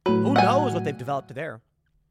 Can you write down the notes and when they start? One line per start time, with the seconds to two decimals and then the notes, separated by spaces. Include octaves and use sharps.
0.06 A2 F#3 B4
0.36 F#5 G#5